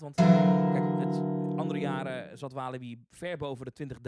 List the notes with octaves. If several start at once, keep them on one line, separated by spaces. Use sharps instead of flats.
D3 E3 F#3 F4 A#4